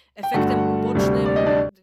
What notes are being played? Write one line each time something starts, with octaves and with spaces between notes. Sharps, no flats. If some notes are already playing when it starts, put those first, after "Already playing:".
G5
G2 D3 A3 F#4 F#5
D2 C3 G3
D5
D#5
D4 D5